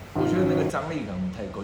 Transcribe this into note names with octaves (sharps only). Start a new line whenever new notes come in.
G#1 F4
F#3
C#4